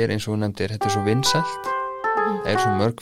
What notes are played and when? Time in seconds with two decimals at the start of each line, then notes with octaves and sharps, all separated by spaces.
0.81 G4
1.26 B4
1.66 C5
2.04 A4
2.17 G#4
2.55 F#4